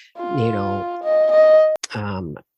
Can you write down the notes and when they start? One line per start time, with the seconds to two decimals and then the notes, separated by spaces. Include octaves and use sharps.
0.18 F4
1.04 D#5
1.31 D#5